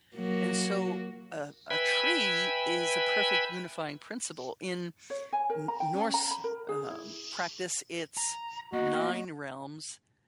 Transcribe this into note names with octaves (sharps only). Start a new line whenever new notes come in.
F#3 A#3 F#4
B4 E5 G5 G#5 B5
C#5
G#5
A#4
A#5
G5
C#4
A#5
B5
A#4
G#4
E4
A#5
A#3 B3 F#4 D#5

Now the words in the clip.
And so a, a tree is a perfect unifying principle. In Norse um, practice, it's nine realms,